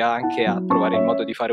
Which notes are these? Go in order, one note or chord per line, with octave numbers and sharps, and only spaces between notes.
E4 F#5 A5
F#3
C#4 A5 C#6
C#4 C#5 E5